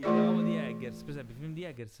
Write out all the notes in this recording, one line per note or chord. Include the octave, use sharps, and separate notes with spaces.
E3 A3 F4 G#4 D5